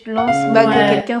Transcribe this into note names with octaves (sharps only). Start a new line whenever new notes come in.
F#5
C#3 F5
F#5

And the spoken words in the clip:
te lances, bah, que quelqu'un